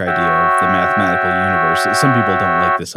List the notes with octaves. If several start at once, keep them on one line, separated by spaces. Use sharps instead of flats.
F#4 C#5 E5 G5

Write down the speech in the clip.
idea of the mathematical universe, some people don't like this